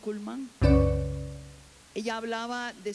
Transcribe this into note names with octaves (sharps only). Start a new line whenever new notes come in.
C2 F#2 C#3 C#4 B4 D5